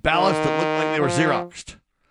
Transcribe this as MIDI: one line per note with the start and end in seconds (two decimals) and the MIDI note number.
0.13 0.96 51
1.00 1.43 53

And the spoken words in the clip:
ballots that looked like they were Xeroxed.